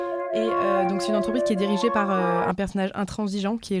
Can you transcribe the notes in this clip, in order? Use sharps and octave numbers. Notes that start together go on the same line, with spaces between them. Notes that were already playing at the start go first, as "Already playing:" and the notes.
Already playing: F4 C#5
E5
F5
F4 C#5 E5
C#6
G5
F4 C#5 F5
E5
C#5
D5
F4 C#5 F5
A5
C#6
D6
C#4 E4 A#4 D6